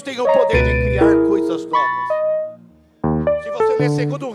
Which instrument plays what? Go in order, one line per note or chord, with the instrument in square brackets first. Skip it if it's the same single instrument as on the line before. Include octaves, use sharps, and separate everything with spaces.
[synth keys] C#5 D#5 A#5
C#2 B2 B4 A6 D7 D#7
E4 G#4 A#4
B5 C#6 A6
D#5
[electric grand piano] D#2
D5
A4
D3